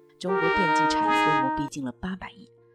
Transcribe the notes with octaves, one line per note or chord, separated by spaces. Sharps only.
G4 A#4
G4
D#4
D#4
G#4